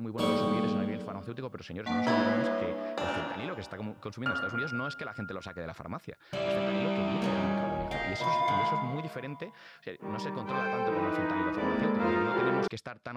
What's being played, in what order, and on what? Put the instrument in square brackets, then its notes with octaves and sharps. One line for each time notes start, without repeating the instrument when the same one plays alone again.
[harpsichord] B1 D#3 G3 G#3 A#3 C#6
[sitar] G2 [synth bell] A#3 F#5 A5
[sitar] G2 G#3 C#5 [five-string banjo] E4 B4 [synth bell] E5
[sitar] F#2 A#2 [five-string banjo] D4
[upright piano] F6
[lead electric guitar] G3 E4 [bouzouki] D5
[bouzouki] A#2 C#4 D#4
[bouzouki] D#5 G5 [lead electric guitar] F5
[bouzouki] D#3 F4 [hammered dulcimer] D#5 B5 C#6
[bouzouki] D#3 G#3
[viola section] D#3 G3
A4 C5 G5
E3 D#4 B4
G#3 A#3 C4 E4 A4 D5
D#4 F4 A#4 C5 F5
E3 G3 F#4 G4 A4